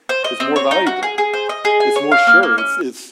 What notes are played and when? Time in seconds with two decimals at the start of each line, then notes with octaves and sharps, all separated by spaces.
0.09 C5
0.24 D#5
0.40 C4
0.56 C#5
0.71 D#4
0.87 F#4
1.03 G#4
1.18 G#4
1.34 C5
1.49 D#5
1.65 G#4
1.80 G#5
1.96 C#5
2.12 F5
2.27 A#3
2.43 A#3
2.58 C#4